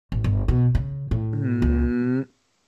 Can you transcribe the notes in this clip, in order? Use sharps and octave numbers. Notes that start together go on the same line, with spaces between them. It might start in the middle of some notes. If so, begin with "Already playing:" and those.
A1
G1
B2
C#3
A2
C#2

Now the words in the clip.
mm,